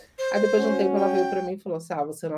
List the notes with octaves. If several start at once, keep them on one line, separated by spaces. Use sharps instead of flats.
C5
C#4 F#4
G5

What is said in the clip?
Aí depois de um tempo ela veio para mim e falou assim: Ah, você não